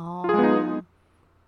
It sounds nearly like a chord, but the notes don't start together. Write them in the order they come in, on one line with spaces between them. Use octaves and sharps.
F4 G#4 G#3 B3 D#4